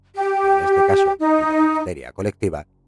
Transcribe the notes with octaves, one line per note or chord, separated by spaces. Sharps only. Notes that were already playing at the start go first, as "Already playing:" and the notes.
G4
D#4